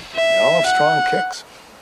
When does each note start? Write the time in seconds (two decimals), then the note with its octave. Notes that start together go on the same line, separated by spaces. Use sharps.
0.15 E5
0.66 F#5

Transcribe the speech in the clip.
they all have strong kicks.